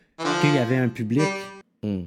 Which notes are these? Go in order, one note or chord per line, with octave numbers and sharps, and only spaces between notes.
E3
D3 F3
G3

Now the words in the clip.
qu'il y avait un public Mm.